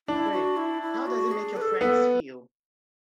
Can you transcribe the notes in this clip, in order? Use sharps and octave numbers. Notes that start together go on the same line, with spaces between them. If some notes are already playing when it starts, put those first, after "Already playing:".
D4 E4
F#4
E4
E4
F#4
G#4
B4
A4
B3 A4